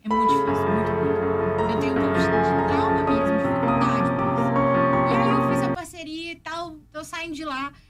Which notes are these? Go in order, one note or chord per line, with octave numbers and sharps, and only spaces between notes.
A3 B5
C#3
F#2
F3
A3
C#3
F#2
F3
A3 A#5
C#3
F#2
F3
A3 G#5
C#3
A#5
F#2 A5
F3
C#4 D#6
F3
C3
A#3
D#6
C#4 D6
F3
C3 D6
A#3
C#4 C#6
F3
C3 C#6
A#3
C#4 D#6
F3